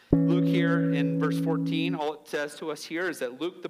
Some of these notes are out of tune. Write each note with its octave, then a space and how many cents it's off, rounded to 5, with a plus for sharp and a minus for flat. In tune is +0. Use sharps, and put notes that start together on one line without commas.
E3 +0 C#4 +0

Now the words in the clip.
Luke here in verse 14, all it says to us here is that Luke, the